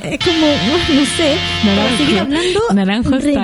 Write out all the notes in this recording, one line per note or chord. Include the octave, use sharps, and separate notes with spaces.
F4 A4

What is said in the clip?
es como, no sé, para seguir hablando, Naranjo style.